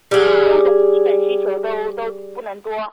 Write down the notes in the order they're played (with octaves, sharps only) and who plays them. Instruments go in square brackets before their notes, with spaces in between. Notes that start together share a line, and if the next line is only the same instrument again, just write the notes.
[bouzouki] G3 G#4